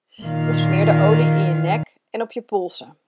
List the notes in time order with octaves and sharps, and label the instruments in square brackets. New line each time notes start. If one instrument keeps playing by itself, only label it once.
[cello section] A#2 D#3 F5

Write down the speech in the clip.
Of smeer de olie in je nek en op je polsen.